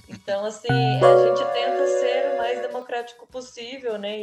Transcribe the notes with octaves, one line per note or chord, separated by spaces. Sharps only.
C3 F#5
F#4 B4 C#5 D5 F5